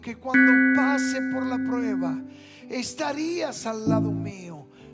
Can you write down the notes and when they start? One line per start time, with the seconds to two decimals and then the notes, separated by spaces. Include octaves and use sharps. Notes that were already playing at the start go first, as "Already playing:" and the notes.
0.34 C4 F#6 G#6 B6 C#7
3.86 A1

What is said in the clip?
que cuando pase por la prueba, estarías al lado mío